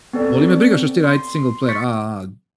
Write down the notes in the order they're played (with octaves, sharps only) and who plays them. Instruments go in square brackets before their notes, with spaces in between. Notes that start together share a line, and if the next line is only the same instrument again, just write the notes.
[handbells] B3 C4 A4 D5
C6
C#6 A6 B6 C#7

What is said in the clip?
Boli me briga što ti raditi single player, a,